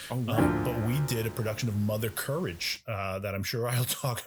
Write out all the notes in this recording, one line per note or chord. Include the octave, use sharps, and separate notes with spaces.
D2 A#2 D3 F3